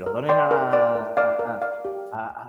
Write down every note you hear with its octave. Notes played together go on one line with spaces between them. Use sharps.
A#4
D5 G5 C6
A#4
D5 G5 C6
A#4
D5 F5
A#4
D5 F5
G4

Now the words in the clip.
lo donen a, la- a, a-